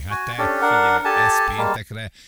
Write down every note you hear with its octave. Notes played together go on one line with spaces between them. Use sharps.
F#4 G#5
C#4 D4 G4 A4
D4 A#4 F#5
G4 A4 G#5 A5
G3 G#3 A#3